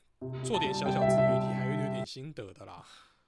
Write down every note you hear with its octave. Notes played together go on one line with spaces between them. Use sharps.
C3
C3
A5
G3
C3 G5
E5
G3
E5
C3